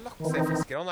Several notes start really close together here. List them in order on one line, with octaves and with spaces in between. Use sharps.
D#3 E3 C4 D#4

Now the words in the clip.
laksefiskerne